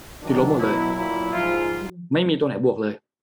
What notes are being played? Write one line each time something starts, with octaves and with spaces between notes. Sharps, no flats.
F#2 D#3 F#3 D4
B2 F#3 E4
A#2 F#3 E4
G#2 F3 F4